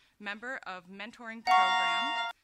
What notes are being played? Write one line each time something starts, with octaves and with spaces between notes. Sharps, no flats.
F5 F#5 A#5 C#6